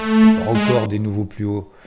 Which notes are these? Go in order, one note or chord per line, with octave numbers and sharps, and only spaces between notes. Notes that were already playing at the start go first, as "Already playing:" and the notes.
Already playing: A3
G#3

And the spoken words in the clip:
qui a fait encore des nouveaux plus hauts